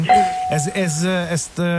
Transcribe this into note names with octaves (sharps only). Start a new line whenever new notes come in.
F#5